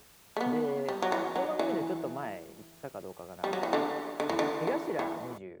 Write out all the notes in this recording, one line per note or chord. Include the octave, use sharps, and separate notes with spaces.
A3
B3
G3
F#3
E3
F#3
E3
G3
F#3
E3
D3
D3
E3
D3
E3
E3